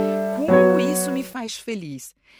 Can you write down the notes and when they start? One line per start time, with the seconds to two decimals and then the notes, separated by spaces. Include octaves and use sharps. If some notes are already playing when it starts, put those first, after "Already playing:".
Already playing: G3 D4 A4 E5
0.48 F#3 B3 F#4 C#5